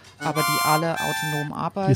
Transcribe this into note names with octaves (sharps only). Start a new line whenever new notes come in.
D3 F#5
F5 C6 D6
G5 A5